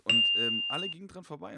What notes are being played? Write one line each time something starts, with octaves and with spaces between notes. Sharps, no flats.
F7